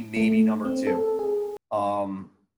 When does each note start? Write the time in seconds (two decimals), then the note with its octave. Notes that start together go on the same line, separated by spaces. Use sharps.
0.17 A3
0.65 C4
0.87 A4
1.19 G#4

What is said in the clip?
maybe number two, um,